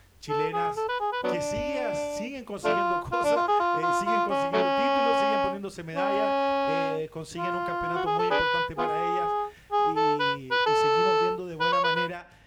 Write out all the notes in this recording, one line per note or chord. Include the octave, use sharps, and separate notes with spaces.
A4
G#4
A4
B4
G#4
B4
F#3 B3 D4
A3 D4 F4
F4
D4
F4
G#4
F4
F4
F4
C#4
F#3 A3 C#4
C#4
F4
F#4
G#4
A4
D4 G#4 B4
B3 F4 G#4
G#4
A4
B4
B4
A4
B4
C#5
B4
B4